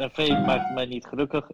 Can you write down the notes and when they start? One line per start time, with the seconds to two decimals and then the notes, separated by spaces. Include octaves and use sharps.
0.30 A#1 G#2 D#3 G3 F5
0.44 F#5
0.58 F#5